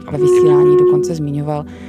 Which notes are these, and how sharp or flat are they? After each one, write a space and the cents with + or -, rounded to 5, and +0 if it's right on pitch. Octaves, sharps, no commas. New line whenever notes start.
F#4 -40